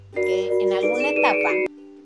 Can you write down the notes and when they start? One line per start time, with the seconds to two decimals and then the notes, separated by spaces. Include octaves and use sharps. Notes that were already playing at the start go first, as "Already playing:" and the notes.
0.16 F#4 A#4 D5 C7
0.50 F#4 A#4 D5
0.83 D#4 G#4 B4 D5 D7
1.00 E7
1.16 D#4 G#4 B4 D5 D#7
1.24 C#7
1.33 D7
1.41 C#7
1.50 F#4 C7